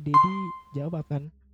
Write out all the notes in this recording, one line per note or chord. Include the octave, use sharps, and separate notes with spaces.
C6